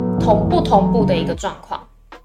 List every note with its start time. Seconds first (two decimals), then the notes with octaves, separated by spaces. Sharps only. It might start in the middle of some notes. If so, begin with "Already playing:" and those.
Already playing: A2 F#3 B3
0.17 A1
0.45 A2
0.73 F#3
1.00 C#3